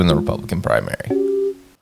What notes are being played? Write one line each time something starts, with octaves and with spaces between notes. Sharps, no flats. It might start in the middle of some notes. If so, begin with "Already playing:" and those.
G#3 F4
C#4 F#4 G4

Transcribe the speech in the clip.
in the Republican primary.